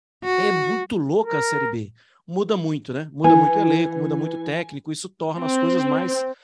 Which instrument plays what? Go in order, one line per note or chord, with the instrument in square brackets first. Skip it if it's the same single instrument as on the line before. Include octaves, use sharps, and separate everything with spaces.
[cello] F#4
[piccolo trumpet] A#4
[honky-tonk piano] E3 [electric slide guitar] G#5
[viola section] C4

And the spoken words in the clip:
É muito louca a Série B. Muda muito, né? Muda muito o elenco, muda muito o técnico, isso torna as coisas mais